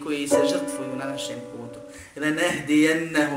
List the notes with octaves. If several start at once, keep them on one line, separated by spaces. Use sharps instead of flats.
C#4 D4 B4 C#5 D5 B5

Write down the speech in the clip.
koji se žrtvuju na našem putu. Ne nehdi jennehu,